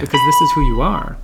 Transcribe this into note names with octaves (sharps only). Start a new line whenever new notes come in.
B5